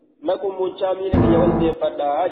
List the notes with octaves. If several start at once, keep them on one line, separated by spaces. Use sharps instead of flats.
D1 A1 F2 A2 A#3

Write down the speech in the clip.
naq ummuuchaa miila kiyya ol deeffadhaa